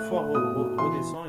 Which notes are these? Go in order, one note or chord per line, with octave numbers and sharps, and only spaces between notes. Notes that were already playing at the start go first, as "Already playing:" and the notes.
Already playing: A3 F#6
A3
B2 D#6
B2
E3 C6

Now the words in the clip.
foi re- re- redescend